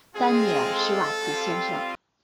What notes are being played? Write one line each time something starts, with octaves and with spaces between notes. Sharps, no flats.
G#3 C4 F4 G#4
A4
G3 C4 F4